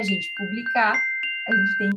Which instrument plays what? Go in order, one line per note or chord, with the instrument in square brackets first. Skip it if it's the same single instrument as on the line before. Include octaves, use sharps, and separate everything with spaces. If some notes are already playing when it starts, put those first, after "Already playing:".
Already playing: [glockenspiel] C7
F7
G6
G6
C7
F7
G6